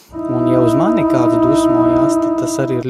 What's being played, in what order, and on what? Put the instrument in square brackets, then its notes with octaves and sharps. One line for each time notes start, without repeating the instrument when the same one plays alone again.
[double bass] D#4 E4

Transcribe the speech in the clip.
Un ja uz mani kāds dusmojās, tad tas arī ir